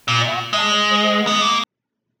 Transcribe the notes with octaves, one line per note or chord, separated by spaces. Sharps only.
A#2
G#3
B3
A#3